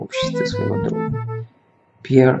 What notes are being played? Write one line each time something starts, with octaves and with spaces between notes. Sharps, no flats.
C5
E3 A3 C4
B4
G#2 B4
A#4
E3 A3 C4
A4
A#2 A4
A4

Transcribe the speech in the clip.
обществе своего друга. Pierre